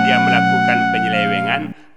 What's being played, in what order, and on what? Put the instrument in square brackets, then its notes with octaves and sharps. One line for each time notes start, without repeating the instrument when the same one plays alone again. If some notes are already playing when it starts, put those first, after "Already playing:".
Already playing: [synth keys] B2 F#3 A3 C#4 [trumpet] F#5
[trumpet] F5